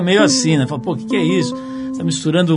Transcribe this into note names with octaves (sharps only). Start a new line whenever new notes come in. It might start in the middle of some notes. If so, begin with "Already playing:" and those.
D4
C4
B3
A3
C4
B3
C4
B3
C4